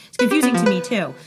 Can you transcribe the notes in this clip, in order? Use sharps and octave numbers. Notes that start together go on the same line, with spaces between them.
B4
G4
B3
F3
B4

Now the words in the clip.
It's confusing to me too.